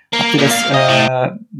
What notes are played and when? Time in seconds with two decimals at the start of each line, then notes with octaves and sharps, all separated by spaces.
0.14 A#3
0.39 A#2
0.51 F5
0.74 D#5
0.89 A2